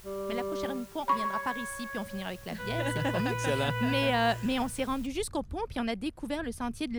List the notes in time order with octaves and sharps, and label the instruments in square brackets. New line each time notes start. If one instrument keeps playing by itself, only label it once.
[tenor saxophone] G3
[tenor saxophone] C#5 [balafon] B5 C#6
[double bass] A#1 A#2 [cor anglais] B4